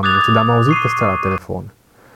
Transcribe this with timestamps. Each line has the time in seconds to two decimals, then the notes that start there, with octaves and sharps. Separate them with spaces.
0.03 D6 D#6 F#6 G#6 A6 F7
0.69 C#6 C7 D#7